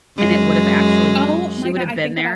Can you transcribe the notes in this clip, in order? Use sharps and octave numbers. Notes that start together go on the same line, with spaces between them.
F#2 G#3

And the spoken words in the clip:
and it would have actually Oh, she my would God, have I been think there.